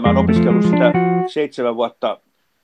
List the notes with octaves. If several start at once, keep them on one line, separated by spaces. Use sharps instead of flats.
F2 G#3
A3
F3
G#3
F3
D4
F3 F#4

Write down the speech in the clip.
Mä oon opiskellut sitä seitsemän vuotta